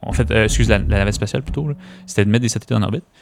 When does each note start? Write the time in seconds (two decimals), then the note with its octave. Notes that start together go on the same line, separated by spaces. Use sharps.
0.10 D2 D3
0.46 G#1 D3
0.66 D1 C#2
1.12 D#3
1.48 F#3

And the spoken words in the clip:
en fait, euh, excuse la, la navette spatiale plutôt, c'était de mettre des satellites en orbite.